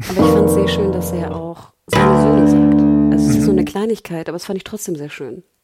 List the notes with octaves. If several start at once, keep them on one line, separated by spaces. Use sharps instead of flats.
F1 D#3 A#3 C#6
D2 B4